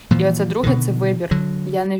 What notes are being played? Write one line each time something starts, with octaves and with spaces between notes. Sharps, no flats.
A#2 E3 F3
B2 D3 D#3
D3 F#3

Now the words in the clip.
І оце друге це вибір. Я не